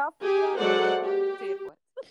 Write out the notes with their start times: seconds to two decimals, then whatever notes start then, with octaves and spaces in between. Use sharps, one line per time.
0.20 G4 G#4 G#5
0.58 F#3 G#3 A4 C5 D5 F#5
1.02 G4